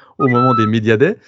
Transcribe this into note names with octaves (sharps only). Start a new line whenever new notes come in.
D#6
B6
E6